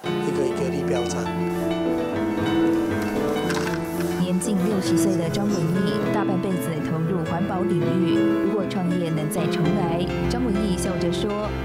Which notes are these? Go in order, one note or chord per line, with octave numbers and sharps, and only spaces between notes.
F3 G#3
F2
F2
F2
F2
F2
E3 E4
B3
E3
G#2
G#2 E3
B3
G#2
D3 B3
F2
E3
F2
F2
B3
F3
C2 E3
E3
G#3
C3 F3
G#3
D3
C3 E3
D3
C3
C3
C3
E2
E2
F3
C3 E3
G#3
G#3
C3
D4
G#3
F3 G#3
D3
F2
F2
F2
F2
F3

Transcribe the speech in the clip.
一个一个绿标章。年近六十岁的张文义，大半辈子投入环保领域。如果创业能再重来，张文义笑着说，